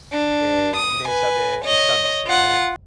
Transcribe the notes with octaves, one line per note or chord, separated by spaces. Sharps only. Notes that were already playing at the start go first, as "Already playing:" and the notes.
D4
D#6
B4 G#5
C#5 D#5
F4 F#5